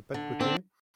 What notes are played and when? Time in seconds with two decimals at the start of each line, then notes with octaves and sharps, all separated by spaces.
0.14 D3
0.40 C4 D4